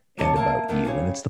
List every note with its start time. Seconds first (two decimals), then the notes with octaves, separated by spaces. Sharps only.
0.18 G2 C3 A4 C#5 D#5 A5
0.36 A#3 E5 F5 A5
0.68 D3 D#3 A3 C4
0.85 C#3 G3 G#4 B4 C#5